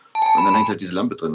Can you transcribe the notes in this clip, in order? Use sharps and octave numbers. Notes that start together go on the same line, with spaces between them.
A5
G#5
A5
B5
B5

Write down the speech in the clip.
Und dann hängt halt diese Lampe drin.